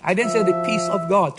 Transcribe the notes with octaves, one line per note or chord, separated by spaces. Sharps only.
F3 E5